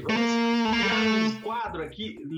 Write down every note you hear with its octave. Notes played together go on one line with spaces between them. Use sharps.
A3
A#3
A3
A#3
G3
A3